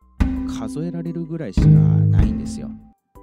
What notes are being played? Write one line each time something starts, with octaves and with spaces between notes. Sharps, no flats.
C4
G#2 D#3
A3 C4